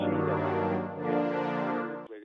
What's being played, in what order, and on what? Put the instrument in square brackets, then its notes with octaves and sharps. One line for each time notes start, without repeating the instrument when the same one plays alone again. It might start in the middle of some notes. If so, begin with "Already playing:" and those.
Already playing: [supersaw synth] G2 D#3 F#3 A#3 D4
D3 F3 A#3 D4